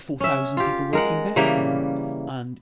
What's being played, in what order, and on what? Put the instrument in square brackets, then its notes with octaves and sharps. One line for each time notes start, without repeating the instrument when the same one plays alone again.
[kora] C#4 E5
F4 G4
G#3 A#4 F#5
C#3 E3 G3 A#3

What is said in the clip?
four thousand people working there, and